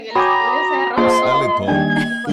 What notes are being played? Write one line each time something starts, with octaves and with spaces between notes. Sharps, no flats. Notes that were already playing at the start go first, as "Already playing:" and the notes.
F#4 C#5 G5 G#5 A#5 B5 D6 D#6
A#3 F4 C5 D#5 C6
D#3 G3 D4 G5 G#5 G#6